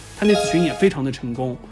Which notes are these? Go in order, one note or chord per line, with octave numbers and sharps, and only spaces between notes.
G#4
D#5
F5